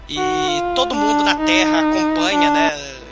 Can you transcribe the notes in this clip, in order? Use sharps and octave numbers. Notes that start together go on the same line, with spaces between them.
F#4
F4
D4
D#4
D4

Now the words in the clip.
E todo mundo na Terra acompanha, né?